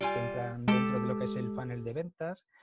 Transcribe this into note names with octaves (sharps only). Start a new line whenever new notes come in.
G3 F4 G#5
G#3 G4 A4 A5